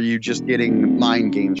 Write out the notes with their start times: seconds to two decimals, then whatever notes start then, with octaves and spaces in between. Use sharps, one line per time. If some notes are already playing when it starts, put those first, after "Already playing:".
0.26 E1
0.65 D1
1.18 C#2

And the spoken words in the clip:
you just getting mind games